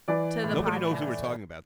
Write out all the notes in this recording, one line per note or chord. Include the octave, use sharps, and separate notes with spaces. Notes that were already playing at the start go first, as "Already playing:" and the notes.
E3 D5
A2